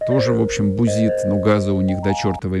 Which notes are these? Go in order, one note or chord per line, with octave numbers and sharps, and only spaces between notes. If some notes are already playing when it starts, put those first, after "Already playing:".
D#5
D5
C5
A#4
C5 D#5
C5 D#5
D#5 G5
A#5
F5 G#5